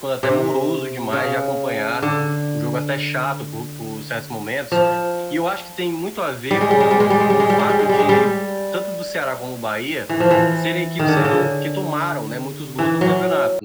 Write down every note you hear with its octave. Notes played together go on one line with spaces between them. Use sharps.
C3
C#3
D3
F3
G3
G#3
G3
G#3
G3
G#3
G3
G#3
G3
G#3
G3
G#3
G3
G#3
G3
G#3
G3
E3
F3
E3
D#3
D3
C#3
D3
E3
F#3